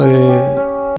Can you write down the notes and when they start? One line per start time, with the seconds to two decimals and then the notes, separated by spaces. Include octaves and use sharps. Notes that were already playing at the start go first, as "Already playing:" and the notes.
0.01 C#4
0.29 G4
0.57 C#4